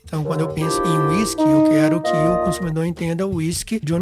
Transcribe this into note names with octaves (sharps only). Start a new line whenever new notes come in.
D#2 D3
A#2 D#3 F3 D4 E4 G4
D#4
A#2 F4 D#5